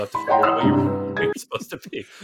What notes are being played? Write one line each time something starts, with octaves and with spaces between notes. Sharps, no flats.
B5
C#5 D#5 F#5 G5 A#5 C6
C6 D#6 E6
G2 C3 A#5
B4
G#4 G#6